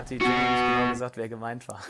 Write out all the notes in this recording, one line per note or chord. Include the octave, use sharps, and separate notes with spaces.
B2 F#4